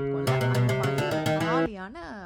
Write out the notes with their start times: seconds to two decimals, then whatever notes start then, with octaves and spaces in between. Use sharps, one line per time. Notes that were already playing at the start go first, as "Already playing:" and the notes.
Already playing: C#3
0.27 C3
0.41 B2
0.55 B2
0.69 C3
0.83 C#3
0.98 D3
1.11 D#3
1.26 D#3
1.40 E3